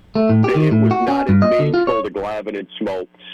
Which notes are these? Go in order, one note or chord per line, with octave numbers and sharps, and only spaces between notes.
A3
A2
G4
D#3
A2
F#4
C#4
G2
D#5
D3
F4
C#5